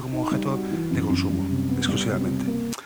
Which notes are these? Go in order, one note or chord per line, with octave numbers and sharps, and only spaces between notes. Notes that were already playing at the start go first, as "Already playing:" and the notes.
D#4
G3
F#4
E3
F#2
F#2
G3
C3
B3
G3
C3
C3
A#3